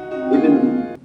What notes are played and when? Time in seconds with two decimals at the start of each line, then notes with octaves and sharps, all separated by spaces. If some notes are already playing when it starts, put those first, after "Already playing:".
Already playing: D#4 F#4
0.11 C#4 D#4 F#4
0.18 C4
0.33 A#3 F4 G#4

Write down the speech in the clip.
Ibn